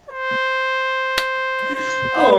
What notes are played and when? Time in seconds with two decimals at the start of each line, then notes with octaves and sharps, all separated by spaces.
0.11 C5
1.75 C5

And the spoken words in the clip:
Oh